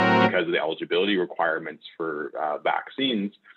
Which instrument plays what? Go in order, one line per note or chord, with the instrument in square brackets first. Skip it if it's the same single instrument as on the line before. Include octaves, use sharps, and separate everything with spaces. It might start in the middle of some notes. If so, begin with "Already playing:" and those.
Already playing: [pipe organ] A2 F#3 C4 F#4 A#4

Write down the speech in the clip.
because of the eligibility requirements for uh, vaccines,